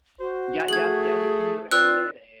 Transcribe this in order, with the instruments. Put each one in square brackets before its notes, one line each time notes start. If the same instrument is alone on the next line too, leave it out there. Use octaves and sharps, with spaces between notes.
[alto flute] F#4 [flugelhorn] C5
[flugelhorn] A3 [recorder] G#4 [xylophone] G#6 F#7
[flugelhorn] C4 [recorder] F4 [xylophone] B4 E6 F#6 [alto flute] D5